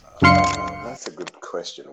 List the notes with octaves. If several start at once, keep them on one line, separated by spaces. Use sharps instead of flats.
C#2 F#2 D4 F5 C6 C#7